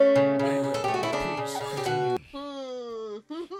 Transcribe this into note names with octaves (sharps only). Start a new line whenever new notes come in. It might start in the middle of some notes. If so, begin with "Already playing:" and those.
Already playing: A3 C#4
C#3
C#3
C#3
A4
A3 G4
F#4
E4
C#3 D4
C#3
C#3
G4
B2 F#4